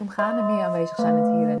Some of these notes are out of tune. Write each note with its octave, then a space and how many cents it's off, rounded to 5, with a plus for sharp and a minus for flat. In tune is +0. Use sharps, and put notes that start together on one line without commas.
D#5 +45 C6 -25
A3 +0 B4 +0 F5 +0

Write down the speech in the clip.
omgaan en meer aanwezig zijn in het hier en